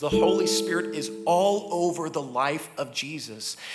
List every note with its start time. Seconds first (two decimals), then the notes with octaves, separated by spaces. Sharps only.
0.12 G3 G#3 E4 A4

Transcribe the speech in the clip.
The Holy Spirit is all over the life of Jesus.